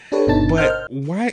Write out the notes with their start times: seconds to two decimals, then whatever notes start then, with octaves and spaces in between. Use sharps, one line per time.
0.12 D4 G4 A4 B4 C#5
0.27 G1 B2 D4 D#4 A5 A6
0.57 A#4 C5 D#5 F#5 F6 G6
0.70 F6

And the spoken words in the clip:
But why?